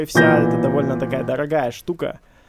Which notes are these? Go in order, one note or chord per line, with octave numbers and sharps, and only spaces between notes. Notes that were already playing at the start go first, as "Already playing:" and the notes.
B1 A#2 E3 G6 A#6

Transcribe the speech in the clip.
и вся это довольно такая дорогая штука.